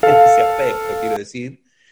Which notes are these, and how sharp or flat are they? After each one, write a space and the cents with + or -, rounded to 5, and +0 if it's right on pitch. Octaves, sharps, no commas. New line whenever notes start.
A4 +0 F5 +0